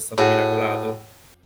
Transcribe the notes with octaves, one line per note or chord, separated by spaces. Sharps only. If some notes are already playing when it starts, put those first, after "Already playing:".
A2 F#4 G#4